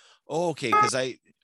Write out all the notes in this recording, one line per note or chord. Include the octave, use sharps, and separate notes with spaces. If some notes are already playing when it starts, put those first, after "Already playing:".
G#4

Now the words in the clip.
oh, okay, because I,